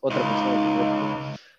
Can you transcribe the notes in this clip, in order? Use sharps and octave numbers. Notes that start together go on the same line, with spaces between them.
C#2 D#4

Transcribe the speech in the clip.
otra persona que no eres tú.